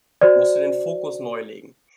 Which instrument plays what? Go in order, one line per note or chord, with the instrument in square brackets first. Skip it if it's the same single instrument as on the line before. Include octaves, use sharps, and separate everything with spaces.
[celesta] F#4 C5 D5